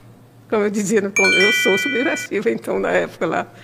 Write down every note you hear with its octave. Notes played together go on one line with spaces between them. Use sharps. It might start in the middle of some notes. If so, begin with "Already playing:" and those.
D7
F#6
G7
B6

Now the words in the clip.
Como eu dizia, eu sou subversiva, então, na época lá,